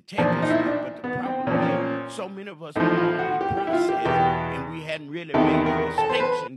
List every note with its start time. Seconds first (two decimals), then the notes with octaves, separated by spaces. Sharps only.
0.18 A#2 F3 D4
0.42 D#4
0.50 E4
0.67 D4
1.04 B3
1.25 C4
1.47 A#2 C#4
1.51 F3 C4
1.62 C#4
2.76 A2 F3 D#4
2.97 F4
3.19 F#4
3.41 G4
3.57 G4
3.67 E4
3.73 F4
3.89 G4
4.05 E2 B2 G4
5.34 E2 C3 D#3 A4
5.66 A#4
5.98 A4
6.10 C5
6.20 B4